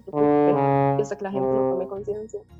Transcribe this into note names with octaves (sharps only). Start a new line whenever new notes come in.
D3
C#3
C3